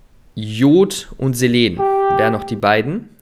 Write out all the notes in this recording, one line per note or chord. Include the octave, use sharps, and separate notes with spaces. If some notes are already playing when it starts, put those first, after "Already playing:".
G4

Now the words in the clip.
Jod und Selen wären noch die beiden.